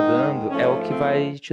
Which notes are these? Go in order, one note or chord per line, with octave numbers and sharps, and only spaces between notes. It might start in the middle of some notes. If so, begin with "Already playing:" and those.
Already playing: G#2 D#3 G#3 D#4
G#2 F3 A3 C#4
C4